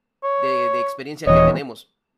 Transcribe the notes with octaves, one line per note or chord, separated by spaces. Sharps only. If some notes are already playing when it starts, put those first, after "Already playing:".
C#5
D#1 E3 C#5 D#5